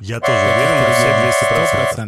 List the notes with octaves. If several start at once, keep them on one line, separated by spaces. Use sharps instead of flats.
C#5 D5 E5 F#5 C6